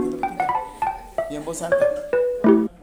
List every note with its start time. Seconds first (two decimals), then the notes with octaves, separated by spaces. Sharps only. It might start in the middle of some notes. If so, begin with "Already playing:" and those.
Already playing: B3 D4 F#4
0.23 G5
0.40 F#5
0.49 B5
0.55 A5
0.82 A5
0.87 G5
1.18 E5
1.72 C#5
1.81 D5
2.13 B4
2.44 A3 E4 G4